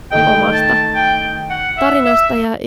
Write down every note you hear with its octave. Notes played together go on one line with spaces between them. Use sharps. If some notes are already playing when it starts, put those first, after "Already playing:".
D#3 A3 D#4 A4 D#5 G5
A5
G5
F#5
E5
E5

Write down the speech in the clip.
omasta tarinasta ja